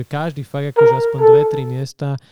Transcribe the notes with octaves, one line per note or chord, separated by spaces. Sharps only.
A#4
A4